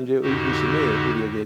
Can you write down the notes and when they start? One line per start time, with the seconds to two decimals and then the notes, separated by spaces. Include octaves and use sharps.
0.22 F2 A2 D3 D#4 F#4 G4